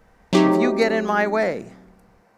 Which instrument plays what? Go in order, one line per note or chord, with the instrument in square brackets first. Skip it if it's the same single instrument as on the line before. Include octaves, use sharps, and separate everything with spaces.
[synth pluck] F#3 A3 C4 D#4 G4